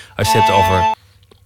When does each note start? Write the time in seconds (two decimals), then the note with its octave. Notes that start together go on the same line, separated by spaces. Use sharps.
0.23 A3 A5